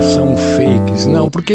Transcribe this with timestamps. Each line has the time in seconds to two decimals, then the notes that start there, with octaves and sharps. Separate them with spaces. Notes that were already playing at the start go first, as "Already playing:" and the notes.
Already playing: F2 D4 A4 E5
0.26 D4 A4 E5
0.65 G2 A3 E4 G4 B4
1.04 A3 E4 G4 B4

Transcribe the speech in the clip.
são fakes. Não, porque